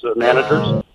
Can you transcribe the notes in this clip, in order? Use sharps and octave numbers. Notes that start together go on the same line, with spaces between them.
G#3 A#3 C4 A4 A#4
G#2 D3 G#4 F#5
B2 D3 D#3 G3 A3 A#4
A#2 E3 C5 C#5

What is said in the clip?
managers,